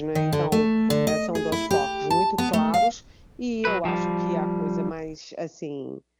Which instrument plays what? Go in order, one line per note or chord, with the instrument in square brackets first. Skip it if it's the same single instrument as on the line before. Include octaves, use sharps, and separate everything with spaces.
[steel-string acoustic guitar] D#3
D3
A3
D3
D#5
G#4
E4
G4
A5
B3
A3
F5
[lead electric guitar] F#3 B4
F3 G3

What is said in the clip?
Né? Então, é, são dois focos muito claros e eu acho que a coisa mais assim